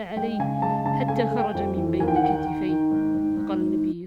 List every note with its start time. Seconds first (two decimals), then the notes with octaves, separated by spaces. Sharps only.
0.16 G#3 G5
0.39 C#3 G#5
0.62 G#3 A5
0.86 C#3 A5
1.08 A3 G#5
1.31 A3
1.38 G5
1.55 F2
1.77 E3
2.00 D#2 G#5
2.08 G5
2.16 F#5
2.23 D#3 G5
2.46 D#3
2.69 D#3
2.91 G#2
3.14 G#2
3.37 G#2
3.60 G#2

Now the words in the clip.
عليه حتى خرج من بين كتفيه. فقال النبي